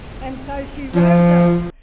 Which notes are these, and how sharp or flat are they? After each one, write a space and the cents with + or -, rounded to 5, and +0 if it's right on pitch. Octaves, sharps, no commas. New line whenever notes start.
F3 -15